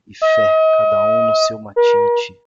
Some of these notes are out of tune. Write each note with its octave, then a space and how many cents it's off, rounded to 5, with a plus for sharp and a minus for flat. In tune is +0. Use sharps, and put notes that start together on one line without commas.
D#5 +35
A#4 +40